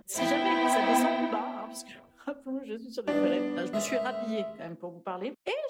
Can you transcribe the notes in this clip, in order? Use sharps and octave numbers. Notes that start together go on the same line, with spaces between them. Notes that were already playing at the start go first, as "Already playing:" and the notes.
B3 C4 E4 G5
G2 B3 D4
G#3 C#4 A#4 E5